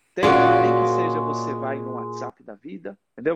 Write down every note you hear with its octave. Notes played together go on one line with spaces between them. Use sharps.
A#2 G#3 C#4 F#4 D5